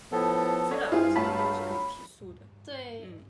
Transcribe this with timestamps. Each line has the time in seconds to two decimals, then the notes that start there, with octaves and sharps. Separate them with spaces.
0.12 A2 F3 B3 A4
0.71 D3 C#5 D#5
0.92 G2 C4 E4 F4 G#4
1.16 F#3 A3 F4 A5 B5